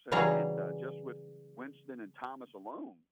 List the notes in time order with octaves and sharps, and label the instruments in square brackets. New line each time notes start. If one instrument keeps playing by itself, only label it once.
[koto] C#3 E3 F#3 G3 G#4 A#5